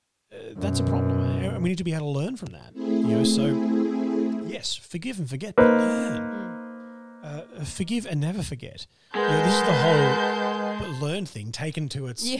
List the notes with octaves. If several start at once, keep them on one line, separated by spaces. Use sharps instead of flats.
F#2 B2
A3 C4 E4 G#4
A#3 D#4 B4 C5
G#3 A#4 B4 F#5 A5 C6 G6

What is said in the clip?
uh, that's a problem. And we need to be able to learn from that, you know. So, yes, forgive and forget, but learn. mm. Uh, forgive and never forget. You know, this is the whole but learn thing taken to its, Yeah.